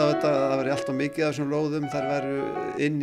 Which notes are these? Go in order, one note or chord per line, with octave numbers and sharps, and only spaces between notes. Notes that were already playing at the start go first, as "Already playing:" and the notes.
E4
F#4
E4
E5
C#5
F#5
E5
F#5
E5
C#5
G#4
F#4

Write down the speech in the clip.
á þetta að það veri alltaf mikið af svona lóðum þar veru inn